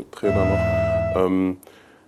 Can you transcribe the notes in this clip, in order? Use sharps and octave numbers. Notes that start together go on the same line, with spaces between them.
E2 G#2 E5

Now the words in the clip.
äh, Trainer noch. Ähm,